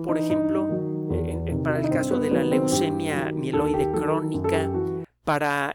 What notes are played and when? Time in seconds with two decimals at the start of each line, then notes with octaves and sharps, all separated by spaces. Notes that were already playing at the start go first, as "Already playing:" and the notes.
Already playing: E3
0.09 D#4
0.29 G2 D#4
0.69 D#3 F#3
1.10 E2
1.51 C3 D#3
1.68 F#4
1.75 E4
1.84 D#4
1.91 G2 C4
2.11 B3
2.31 D#3 F#3 B3
2.51 C4
2.72 G2 G4
3.13 D#3 F#3
3.53 D#2 A4
3.74 G4
3.94 D#3 F#3 A4
4.34 F#2
4.44 A4
4.54 G4
4.74 E3 F#4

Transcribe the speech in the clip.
por ejemplo, eh, para el caso de la leucemia mieloide crónica, para